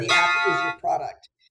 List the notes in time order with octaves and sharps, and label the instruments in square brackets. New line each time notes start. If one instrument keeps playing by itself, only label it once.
[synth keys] F5 A5 C#6 D#6 B6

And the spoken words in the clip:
the app is your product,